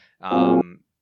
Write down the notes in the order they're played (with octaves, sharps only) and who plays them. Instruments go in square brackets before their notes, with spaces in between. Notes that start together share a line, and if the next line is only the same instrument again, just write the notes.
[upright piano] A#2 F#3 C4 F4 G#4